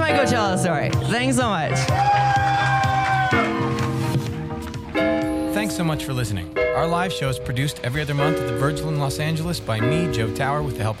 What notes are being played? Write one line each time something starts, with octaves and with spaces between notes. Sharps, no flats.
E4 G4 A#4 D5 F#5
G4 C5 F5
A3 C4 E4 G4 A#4
D#4 G4 C5 E5
G4 B4 D#5
D4 F#4 A#4 C#5
A#3 D4 F#4 A#4 D#5